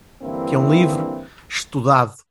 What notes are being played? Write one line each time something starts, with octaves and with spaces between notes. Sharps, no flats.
G2 D3 E3 A#3 C4 E4